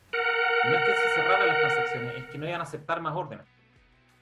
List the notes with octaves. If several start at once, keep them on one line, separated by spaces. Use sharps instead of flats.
A#4 F#5